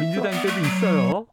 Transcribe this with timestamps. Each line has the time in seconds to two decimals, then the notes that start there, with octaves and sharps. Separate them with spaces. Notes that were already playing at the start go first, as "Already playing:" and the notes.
Already playing: E5
0.31 B3 D5
0.47 A3
0.63 F#3
0.79 C#5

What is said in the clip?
민주당 때도 있어요.